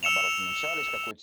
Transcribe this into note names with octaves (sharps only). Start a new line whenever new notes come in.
E6 C#7 E7 F7